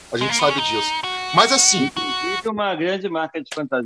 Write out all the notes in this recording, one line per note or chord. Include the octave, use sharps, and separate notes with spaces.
G#3
A#3
B3
C#4
D#4
F#4
F#4